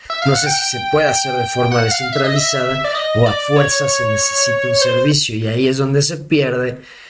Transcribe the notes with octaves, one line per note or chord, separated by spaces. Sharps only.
E5
F5
F#5
G5
F#5
F5
E5
D#5
E5
D5
D#5
D5
C#5
C5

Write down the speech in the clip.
No sé si se puede hacer de forma descentralizada o a fuerza se necesita un servicio y ahí es donde se pierde